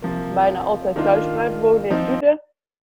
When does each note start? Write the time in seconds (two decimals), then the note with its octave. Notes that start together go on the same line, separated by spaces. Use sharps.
0.02 C3 F3 A#3
0.96 D#3 A#3 D4 F4
1.90 F3 C4 D#4